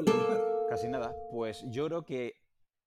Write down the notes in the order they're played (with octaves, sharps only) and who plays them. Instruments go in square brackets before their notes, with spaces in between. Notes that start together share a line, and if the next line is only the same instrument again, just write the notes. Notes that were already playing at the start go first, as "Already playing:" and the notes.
[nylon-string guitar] A#3 A4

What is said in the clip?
en la mujer. Casi nada. Pues yo creo que